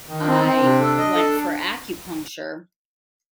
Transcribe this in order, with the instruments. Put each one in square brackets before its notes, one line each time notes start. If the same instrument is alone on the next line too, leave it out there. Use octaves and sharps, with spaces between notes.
[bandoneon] D#3
[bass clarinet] D4
[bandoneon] C4
[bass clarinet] D#4
[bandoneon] C4
[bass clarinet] D4
[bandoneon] C3
A4
D#5
A4